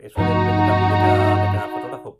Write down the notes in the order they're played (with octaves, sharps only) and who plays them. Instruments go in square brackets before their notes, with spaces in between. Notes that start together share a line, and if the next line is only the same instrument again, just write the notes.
[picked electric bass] G2 F3 A3 [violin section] D#4 F#4 A#5